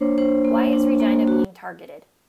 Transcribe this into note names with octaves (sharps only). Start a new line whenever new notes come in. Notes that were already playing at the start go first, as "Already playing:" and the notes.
Already playing: A#3 D4 C5 C#5
D4 C5
A#3
D4
A#3
F#4